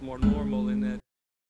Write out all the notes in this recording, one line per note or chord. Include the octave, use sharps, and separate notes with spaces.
G#3